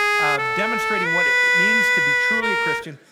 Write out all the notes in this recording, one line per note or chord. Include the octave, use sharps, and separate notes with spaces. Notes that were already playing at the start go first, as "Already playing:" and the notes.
Already playing: G#4
A4
B4
A#4